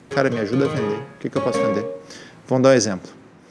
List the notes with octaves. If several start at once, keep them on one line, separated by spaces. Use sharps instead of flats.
C#3 F3
D#3
F3
D#3
C#3 F3
C#4
A#3 C#4